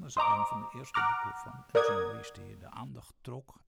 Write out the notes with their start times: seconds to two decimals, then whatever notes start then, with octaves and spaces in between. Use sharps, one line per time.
0.17 C5 D#5 A#5 D6
0.94 F#5 A#5 D6 F6
1.75 A#4 D5 F#5 D#6 G#6